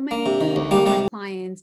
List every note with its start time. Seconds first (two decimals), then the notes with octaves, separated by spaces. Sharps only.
0.11 A#3
0.26 C3
0.41 D#3
0.56 D2
0.71 G3 A#3 G4
0.86 C3 G3 G4